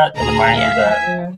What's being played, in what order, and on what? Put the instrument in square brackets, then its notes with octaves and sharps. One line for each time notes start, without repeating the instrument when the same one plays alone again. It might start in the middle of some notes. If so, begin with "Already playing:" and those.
[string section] D2 G#4 A#5
[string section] E5 [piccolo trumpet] F5
[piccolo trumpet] G#5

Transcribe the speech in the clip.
teman main yeah. juga